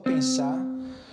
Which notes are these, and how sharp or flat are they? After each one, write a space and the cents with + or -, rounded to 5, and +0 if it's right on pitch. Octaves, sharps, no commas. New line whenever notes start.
C4 -15